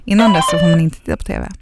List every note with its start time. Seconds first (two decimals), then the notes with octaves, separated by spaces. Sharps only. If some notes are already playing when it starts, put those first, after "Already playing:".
0.20 E5
0.27 B5
0.34 G5
0.41 C6
0.48 D5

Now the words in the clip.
Innan dess så får man inte titta på TV.